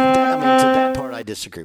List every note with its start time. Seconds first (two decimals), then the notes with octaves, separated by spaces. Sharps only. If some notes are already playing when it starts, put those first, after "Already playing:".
Already playing: C4
0.42 C4